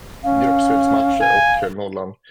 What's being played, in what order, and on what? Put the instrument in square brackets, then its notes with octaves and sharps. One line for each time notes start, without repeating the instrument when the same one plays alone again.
[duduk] C#4 [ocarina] F5
[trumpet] G#5